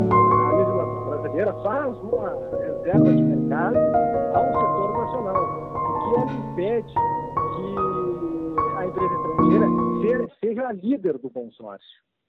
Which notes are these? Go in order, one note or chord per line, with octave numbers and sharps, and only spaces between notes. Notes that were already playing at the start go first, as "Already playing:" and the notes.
Already playing: A2 F#3 A3
C6
C#6
D#5
C5
C#5
C3 D#3 A#3 D#4 D#5
D#5
F5
C#5
F5
C6
A#5
C#6
C6
A#5
A5
A#5
C#3 A3 C#4 A5
A#5
C#6
D#6
C#6
C6
F3 A#3 D#4 C#6
C6
C#6